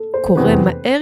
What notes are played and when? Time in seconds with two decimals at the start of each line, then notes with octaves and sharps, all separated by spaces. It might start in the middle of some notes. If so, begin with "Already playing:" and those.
Already playing: A4
0.14 C5
0.35 F1 E2 C3 B4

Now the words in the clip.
קורה מהר